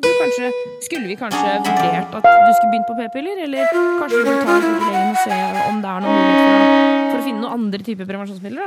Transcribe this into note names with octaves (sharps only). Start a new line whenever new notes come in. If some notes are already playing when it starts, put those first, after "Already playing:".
B4
G5
F#3 C#4 D4 G#4 F#5 A#5
F2 F#3 G#3 E5 F#5 B5
F2 D5
F5
E5
F4
A#4
C#4
F4
E4
B5
F#5
F#5
G#5
G#5
C#4 D#4